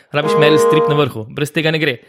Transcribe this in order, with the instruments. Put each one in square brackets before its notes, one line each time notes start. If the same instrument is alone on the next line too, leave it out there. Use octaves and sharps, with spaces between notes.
[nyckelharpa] G#3 [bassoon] A#3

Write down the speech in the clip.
rabiš Meryl Streep na vrhu, brez tega ne gre.